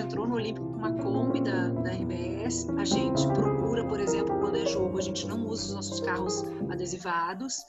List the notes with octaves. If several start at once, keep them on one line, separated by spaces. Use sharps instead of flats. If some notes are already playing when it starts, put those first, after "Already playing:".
Already playing: C3 F4
C2
C3
E3
A#2 E4
C#4
A#2
C4
A#2 C#4
A#2 C#4
E2 E4
E2
E3
E2
E3 C#4
C#2 C4
C#3 E4
G4
C#2
G#4
F2
F2
E3 A#4
G#4
F2 G4
G#4
E3 A#4
C#5
G2 C5
E3 C#5
G2
E3
G2
E3 C5
A#4
E3
G#4
E3 G4
C#2